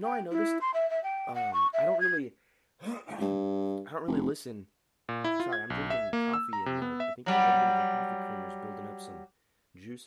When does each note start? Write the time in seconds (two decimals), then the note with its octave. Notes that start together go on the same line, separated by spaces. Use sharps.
0.03 G5
0.31 E4
0.61 C6
0.73 E5
0.90 E5
1.03 G5
1.34 F#5
1.53 C#6
1.73 E5
2.00 G#6
3.21 G2
4.08 F1
5.09 A#2
5.24 E4
5.40 F4
5.53 G#6
5.70 B1
5.90 E5
6.13 A#3
6.34 E6
6.53 A#5
6.66 C3
6.82 B3
7.00 E5
7.26 F#3 G3